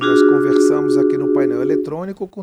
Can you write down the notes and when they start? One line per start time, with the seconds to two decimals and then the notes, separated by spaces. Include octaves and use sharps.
0.01 D4 F4 F#4 G#4